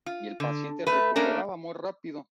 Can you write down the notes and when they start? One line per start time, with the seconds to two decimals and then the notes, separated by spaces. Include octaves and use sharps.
0.06 F4
0.40 D3
0.87 A3 B4
1.16 A3 A#3 C#4 D4 A#4